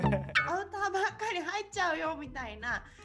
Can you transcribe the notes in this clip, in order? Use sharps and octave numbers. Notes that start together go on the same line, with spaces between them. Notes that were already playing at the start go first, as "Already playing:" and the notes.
C#2 A5
D#6 E6 F#6 G6 A6 C#7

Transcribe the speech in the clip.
アウターばっかり入っちゃうよみたいな